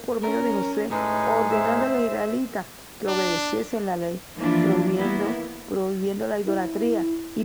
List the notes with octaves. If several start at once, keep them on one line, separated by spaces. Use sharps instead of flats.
C#4 A#4
A2 G#3 D#4 G#4 B4
C5 E5
D4
E3 F3 A#3 D4 E4 F4
A#3 B3 E4
E4